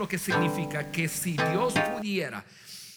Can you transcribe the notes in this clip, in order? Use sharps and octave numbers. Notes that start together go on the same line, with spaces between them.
D3 E3 G3 B3 C4
E3 C4 E4 A4 D#5 A5
D#4 F4 G4 G#4 C#5 D#5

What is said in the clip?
lo que significa que si Dios pudiera